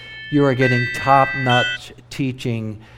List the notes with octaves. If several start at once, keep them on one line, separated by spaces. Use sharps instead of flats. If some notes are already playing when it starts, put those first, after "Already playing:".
Already playing: A6 C#7 E7 G7
G6 B6 E7
F#6 B6 E7 G7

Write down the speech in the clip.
You are getting top notch teaching